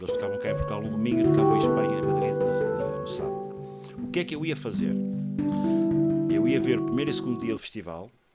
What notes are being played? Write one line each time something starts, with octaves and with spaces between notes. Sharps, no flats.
A3 B4
D3 C#5
A3
E4
D3 F#4
G4
A4
G3 B3 B4
D3 G4
B4
G3 B3 B4
A4
C#3 C#5
F#4
G3 B3 G4
C#3
G3 B3
D3
G3 B3
D3
D4
G3 B3
E4
D3 E4
D4
G3 B3 E4
F#4
F#4
D3 E4
G3 B3 F#4
C#4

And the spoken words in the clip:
Eles tocavam cá em Portugal no domingo e tocavam em Espanha, em Madrid, no, no, no sábado. O que é que eu ia fazer? Eu ia ver o primeiro e segundo dia do festival,